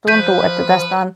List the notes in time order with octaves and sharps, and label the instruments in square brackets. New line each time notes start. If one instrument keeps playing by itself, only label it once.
[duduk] F3 [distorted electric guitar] B4 [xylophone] G6 B6 D#7